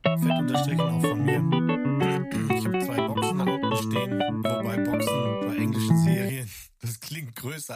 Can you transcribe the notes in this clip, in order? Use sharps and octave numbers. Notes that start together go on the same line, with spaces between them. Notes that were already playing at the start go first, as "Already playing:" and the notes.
E3 C#5 E5
B3
E5 G5
D4
C#3 D5 F#5
E3
B4 D5
B3
D4 A4 C#5
C#3
F#4 A4
E3
B3 G4 B4
D4 A4 C#5
C#3
F#3 F#4 A4
C#4
A2
A2 F#4
F#3
F#4
C#4
A2 E4 G4
A2 B4
F#4 A4
F#3
C#4 G4 B4
A2 B4
A4 C#5
A2
G3 B4 D5
D4
D5 F#5
A2
A2 C#5 E5
G3
D4
A2 D5
C#5
A2 B4 D5
G3
D4
A2
A2
E3
G3